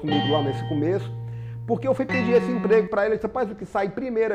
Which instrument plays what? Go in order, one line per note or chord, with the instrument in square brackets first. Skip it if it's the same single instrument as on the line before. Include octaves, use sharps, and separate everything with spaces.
[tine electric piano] A#2 [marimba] G3 [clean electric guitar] A#4 G5
[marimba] G#2 [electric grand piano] F#3 B6 E7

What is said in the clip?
comigo lá nesse começo. Porque eu fui pedir esse emprego para ele, ele disse, rapaz, o que sai primeiro